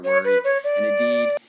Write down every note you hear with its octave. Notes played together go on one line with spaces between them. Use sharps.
C#5
B4
C#5
D5